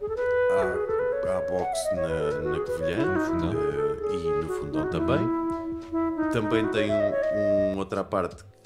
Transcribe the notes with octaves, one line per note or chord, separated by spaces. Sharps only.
G#4
A4
B4
F#4
G#4
A4
B4
C#5
F#5
E5
D#5
C#5
B4
A4
B4
F#4
G#4
B4
C#5
E4
F#4
D#4
E4
G#4
A4
G#4
G#4
F#4
D#4
F#4
E4
E4
D#4
D#4
E4
F#4
C#5
E5
D#5
C#5
D#5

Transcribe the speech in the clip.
à, à boxe na, na Covilhã No fundão. eh, e no fundão também. Também tem um, um outra parte